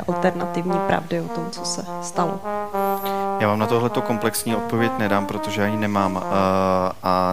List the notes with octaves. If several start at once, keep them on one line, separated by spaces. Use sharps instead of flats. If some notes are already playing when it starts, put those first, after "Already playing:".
F3
F3
G3
A#3
F3
F3
G3
G#3
G3
G3
A#3
G#3
A#3
C4
D4
D#4
D#4
D#4
F3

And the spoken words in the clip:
alternativní pravdy o tom, co se stalo? Já vám na tohleto komplexní odpověď nedám, protože já ji nemám uh, a